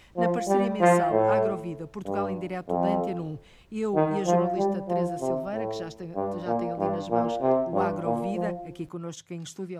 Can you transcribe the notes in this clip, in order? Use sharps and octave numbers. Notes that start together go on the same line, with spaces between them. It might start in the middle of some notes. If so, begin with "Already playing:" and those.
F3
G3
F3
A2
G2
F2
D#3
F3
G3
F3
C3
A2
G2
A#2
G2
A#2
C3
G2
A#2
F3